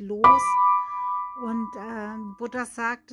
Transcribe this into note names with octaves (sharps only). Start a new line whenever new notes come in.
B5 D6